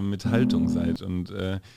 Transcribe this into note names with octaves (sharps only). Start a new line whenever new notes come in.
B2 G#3 B3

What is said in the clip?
mit Haltung seid und äh,